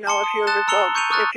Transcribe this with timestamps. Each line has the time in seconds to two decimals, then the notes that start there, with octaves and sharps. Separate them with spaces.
0.07 A5 C6 C#7 G7
0.24 D#6
0.47 A5 D#6 F#6 A6 E7
0.68 A#5 E6 C#7 F7 G7
0.95 C#6 G6 C#7 D#7 F7
1.11 C#6 D#6 F6 F#6 A6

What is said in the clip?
know if your results, if